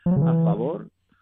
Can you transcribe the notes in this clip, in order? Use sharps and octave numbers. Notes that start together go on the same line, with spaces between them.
F3
F#3
C#3
E3